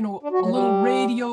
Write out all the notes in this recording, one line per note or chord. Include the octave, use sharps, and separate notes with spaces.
D4
F#4
F#3
G3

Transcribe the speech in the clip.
know a little radio